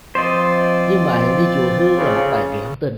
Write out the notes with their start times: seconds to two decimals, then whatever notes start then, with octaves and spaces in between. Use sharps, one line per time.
0.15 F3 C4 F4 C5 D5 D#5
1.98 C#3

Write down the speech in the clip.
nhưng mà đi chùa hương là một cái bài ghẹo tình